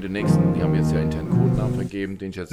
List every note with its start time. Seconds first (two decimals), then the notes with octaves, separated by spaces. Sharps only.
0.19 F#2 B2 D#3 F3 G#3
0.55 D#2 D#3
1.26 D2 B2 F3